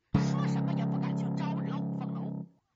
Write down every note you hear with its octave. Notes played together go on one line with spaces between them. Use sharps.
C#3 F3 G#3